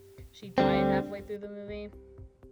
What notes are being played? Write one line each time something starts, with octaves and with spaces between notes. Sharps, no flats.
D2 D3 G3 C4